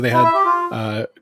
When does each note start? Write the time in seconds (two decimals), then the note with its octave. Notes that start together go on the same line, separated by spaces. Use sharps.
0.14 E4
0.24 E5
0.35 G4
0.45 F4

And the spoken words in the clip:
they had uh,